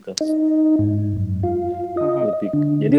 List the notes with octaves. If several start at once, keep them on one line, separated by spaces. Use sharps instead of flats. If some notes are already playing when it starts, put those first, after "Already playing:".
D#4
G#2
F#2
F4
D#5
D3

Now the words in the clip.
gitu Mhm. lebih jadi